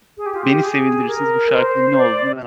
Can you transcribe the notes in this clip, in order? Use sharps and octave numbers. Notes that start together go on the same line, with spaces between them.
G#4
G4
F4
G4
G#4
A#4
C5
D5